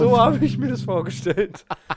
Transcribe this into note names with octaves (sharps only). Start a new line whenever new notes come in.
A1 C3 G3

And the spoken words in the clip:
so habe ich mir das vorgestellt.